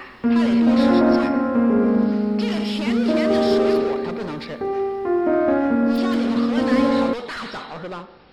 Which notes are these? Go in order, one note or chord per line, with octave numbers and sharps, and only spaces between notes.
A#3
A#3
C4
C#4
F4
D#4
C#4
C4
A#3
G#3
G#3
A#3
D#4
G4
G#4
G4
G4
F4
D#4
C#4
A#3
A#3
C4
C4
C#4